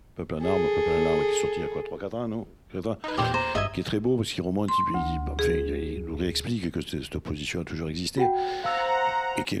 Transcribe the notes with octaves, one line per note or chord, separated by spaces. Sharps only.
G#4 A4
D#4 B4
E2 A#2 G4 C5
C5 A#5
G#1 G2 D#5 E5 G#6
C6
D2
G#4
F#4 F#5 G5
C5 F5 F#5 A#5 E6